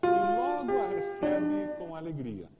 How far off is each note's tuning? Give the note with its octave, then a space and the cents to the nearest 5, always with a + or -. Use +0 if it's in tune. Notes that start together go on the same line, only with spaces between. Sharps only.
F4 +15
G4 +30
D4 +30